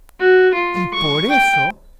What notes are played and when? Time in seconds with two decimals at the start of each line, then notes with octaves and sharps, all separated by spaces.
0.21 F#4
0.55 F4
0.94 C#6
1.30 G5